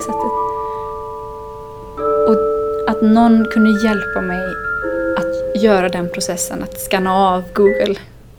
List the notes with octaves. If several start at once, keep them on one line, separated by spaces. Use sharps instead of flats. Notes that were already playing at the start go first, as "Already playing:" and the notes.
Already playing: E4 A4 D5 D6
A5
B5
D6
D4 A4 D5 E6
F6
F6
A6
G#6
A6
G#6
E6
F6
E4 G#4 C5 G#6
A6
G#4 C5 B6